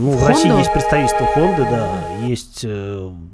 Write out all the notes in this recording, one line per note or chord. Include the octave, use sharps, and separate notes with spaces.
G#4 A#4 D#5 G#5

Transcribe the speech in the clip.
Ну, в, в России есть представительство Хонды, да, есть, э,